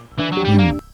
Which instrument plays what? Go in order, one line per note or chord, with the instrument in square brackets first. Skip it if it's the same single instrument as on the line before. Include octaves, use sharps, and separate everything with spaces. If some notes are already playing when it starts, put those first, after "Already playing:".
[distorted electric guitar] E3 [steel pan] D4
[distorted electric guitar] F#3
[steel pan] G4
[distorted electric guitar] G3
[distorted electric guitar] A#3 [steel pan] D4